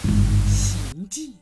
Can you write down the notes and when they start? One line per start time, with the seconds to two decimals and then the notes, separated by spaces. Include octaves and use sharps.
0.04 G1 G#2